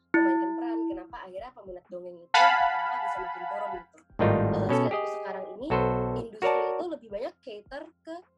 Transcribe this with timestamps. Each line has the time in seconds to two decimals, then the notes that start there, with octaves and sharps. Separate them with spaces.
0.14 E4
2.34 F5 F#5 G#5 A5 B5
4.19 G#1 A2 D#3 G3 D#4 F4
4.69 B2 C#4 A4
4.91 G4 G#4 D#5
5.70 B1 F#4 A4 B4 C5
6.42 F#4 A#4 C#5 D5 A5